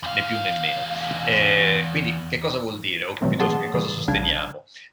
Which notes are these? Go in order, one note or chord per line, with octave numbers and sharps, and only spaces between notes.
E2 F5
B2 E3 F#3 G3 A3 C4
A#3 G#4 F#5 A5 C6 A6
C#3 E3 G3 G#4
A#1 C#3 G3 D4 F5 G#6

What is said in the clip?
né più né meno. quindi che cosa vuol dire, o piuttosto che cosa sosteniamo